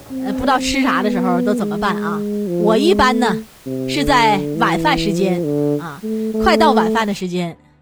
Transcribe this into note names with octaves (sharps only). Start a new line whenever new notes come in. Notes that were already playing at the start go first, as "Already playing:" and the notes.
C4
B3
G#3
F3
G#3
A3
C3
D3
E3
F3
D3
A3
A3